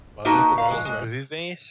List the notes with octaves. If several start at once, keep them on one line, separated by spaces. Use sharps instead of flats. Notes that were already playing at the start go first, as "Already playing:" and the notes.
A#3 D#4 F#4 B4 A5
F5
G#3
G#3